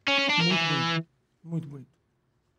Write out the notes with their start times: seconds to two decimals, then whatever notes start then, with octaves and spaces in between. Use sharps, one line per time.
0.08 C#4
0.19 C#4
0.29 D4
0.40 A#4
0.51 E3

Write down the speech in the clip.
Muito bonito. Muito bonito.